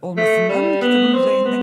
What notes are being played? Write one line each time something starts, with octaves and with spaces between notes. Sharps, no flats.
A3
G3
B3
C4
B3